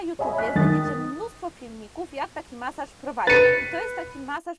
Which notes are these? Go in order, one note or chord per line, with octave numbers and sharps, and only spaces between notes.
C#5 D#5 E5 G#5 B5
F#6 B6
D#3 D#6 A6
B4 A6 C#7 D#7